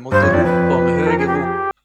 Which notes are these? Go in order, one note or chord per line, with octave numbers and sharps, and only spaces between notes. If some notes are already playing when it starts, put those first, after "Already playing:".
G2 C5
F2 C#5
F2 D5
F2 B4
F2
A4
A#4
G#4
G4
G#4
G4